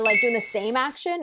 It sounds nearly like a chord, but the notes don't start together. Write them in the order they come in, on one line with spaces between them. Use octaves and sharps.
E7 C7 C#7